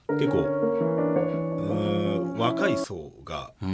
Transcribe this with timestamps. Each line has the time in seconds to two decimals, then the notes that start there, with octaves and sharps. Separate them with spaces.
0.09 D3 A#4
0.27 C#4
0.44 C#4
0.62 A#3
0.81 E3
0.98 D4
1.16 E3 C#5
1.34 E3
1.52 D4
1.69 F3 C#5
1.87 F3
2.05 C#4
2.23 C#4
2.41 E4
2.59 C#4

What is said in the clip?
結構うーん若い層が